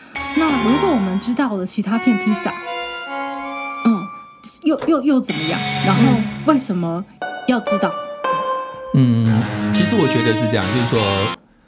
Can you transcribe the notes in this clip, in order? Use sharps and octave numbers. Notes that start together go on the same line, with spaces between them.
C#4 C#7
C5 G#5
D#2 F4
A#4
F#4
F4
B4 F5
C#4 C6
D6
C#2 F#5
F#5
D5
C5
B1
G#2
D#4
A#2 F#3
C4 F4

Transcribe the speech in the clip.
那如果我们知道了其他片披萨，嗯，又又又怎么样？然后为什么？要知道，嗯，其实我觉得是这样，就是说，